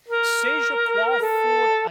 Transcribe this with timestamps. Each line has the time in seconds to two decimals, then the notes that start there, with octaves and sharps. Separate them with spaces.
0.08 A#4
1.22 A4